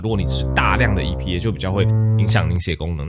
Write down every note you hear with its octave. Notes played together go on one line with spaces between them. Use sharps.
C2
A2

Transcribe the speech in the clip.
如果你吃大量的 EPA，就比较会 影响凝血功能。